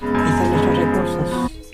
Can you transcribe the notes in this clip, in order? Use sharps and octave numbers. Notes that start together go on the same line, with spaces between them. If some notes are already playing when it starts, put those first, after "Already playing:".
Already playing: F#2 C#3 G#3 B3
F#2
C#3 G#3 B3
F3
B3 F#4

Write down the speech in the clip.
este, nuestros recursos